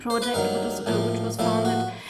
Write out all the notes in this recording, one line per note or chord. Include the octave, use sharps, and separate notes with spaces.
C5
B4
G2 D#3 F#3 A#4
A2 F3 A#3
A2 F3 A#3 E4
F#4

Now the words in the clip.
project, which was, uh, which was founded